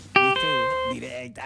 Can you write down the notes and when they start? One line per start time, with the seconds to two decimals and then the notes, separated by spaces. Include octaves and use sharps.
0.16 G4
0.36 C5